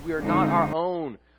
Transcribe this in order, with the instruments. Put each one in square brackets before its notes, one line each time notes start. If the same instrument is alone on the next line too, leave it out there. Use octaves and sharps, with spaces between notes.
[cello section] F2 D3 G#3 D#4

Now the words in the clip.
We are not our own.